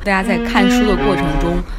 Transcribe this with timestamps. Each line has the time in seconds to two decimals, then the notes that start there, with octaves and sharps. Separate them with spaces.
0.22 A#3
0.53 B3
0.98 C#3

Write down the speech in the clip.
大家在看书的过程中，